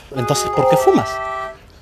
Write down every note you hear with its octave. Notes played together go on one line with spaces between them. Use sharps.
F#4 G#4 D#5
C5 G5 A#5
G4 E5 A5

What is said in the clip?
entonces ¿por qué fumas?